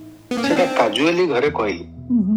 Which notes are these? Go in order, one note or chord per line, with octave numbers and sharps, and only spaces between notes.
B3
A#3
C#4
D4
C4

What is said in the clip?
ସେଟା କାଜୁଆଲି ଘରେ କହିଲି